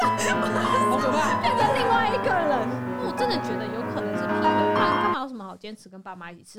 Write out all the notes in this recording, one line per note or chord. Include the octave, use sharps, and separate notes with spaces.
A2 B5
G#3
F3
A2
A2 C6
G#3
F3
A2
G2 B5
G3 A#5
D3 G#5
G2 G5
G2
G3
D3
G2
B2
B2
F#3
F#3
B2 G#5
B2
F#3
F#3
G#2
G#3
F3
G#2
G#2 A#5
G#3
F3 C6
C6